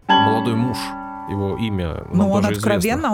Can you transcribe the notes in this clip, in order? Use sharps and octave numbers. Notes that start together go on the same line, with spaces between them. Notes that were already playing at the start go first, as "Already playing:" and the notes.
G3 C#4 A5 G#6 F#7